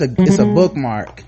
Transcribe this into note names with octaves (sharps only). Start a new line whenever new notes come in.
F#3
G3
G#3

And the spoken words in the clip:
a it's a bookmark.